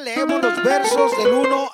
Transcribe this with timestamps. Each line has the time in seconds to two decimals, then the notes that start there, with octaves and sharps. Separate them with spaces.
0.16 D#4
0.29 E4
0.43 F4
0.57 F4
0.70 G4
0.84 A4
0.91 B4
0.97 A#4
1.12 C5
1.25 B4 C#5
1.44 C5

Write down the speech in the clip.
leemos los versos del 1